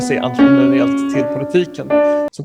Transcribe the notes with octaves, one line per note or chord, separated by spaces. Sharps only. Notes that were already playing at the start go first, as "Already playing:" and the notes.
Already playing: B3
C#4
D4
D4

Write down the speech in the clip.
sig entreprenöriellt till politiken. Som